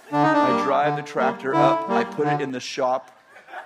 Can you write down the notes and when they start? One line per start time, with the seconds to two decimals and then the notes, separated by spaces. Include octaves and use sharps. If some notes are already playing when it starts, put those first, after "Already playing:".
0.12 D3 D4
0.23 D#4
0.33 D4
0.48 G3 A#3
0.82 D3
1.18 G3 A#3
1.53 D3 E4
1.88 G3 A#3
2.23 D3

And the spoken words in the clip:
I drive the tractor up, I put it in the shop